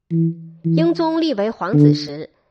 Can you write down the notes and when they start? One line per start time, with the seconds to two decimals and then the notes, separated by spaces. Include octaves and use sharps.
0.11 E3
0.65 E3
1.73 D3